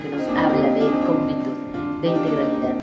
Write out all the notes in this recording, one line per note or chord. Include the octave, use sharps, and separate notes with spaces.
F4
C4 D#4
A#3 D4
C4 D#4
F4
D#4 G4
D4 F4
C4 D#4
D4 F4
D4 F4
D#4 G4
D4 F4
A#3 D4
C4 D#4
C4 D#4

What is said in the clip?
que nos habla de completud, de integralidad.